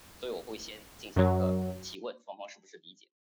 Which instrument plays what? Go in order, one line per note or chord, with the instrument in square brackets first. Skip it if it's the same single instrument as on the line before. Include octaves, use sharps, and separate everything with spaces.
[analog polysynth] F#2 F#3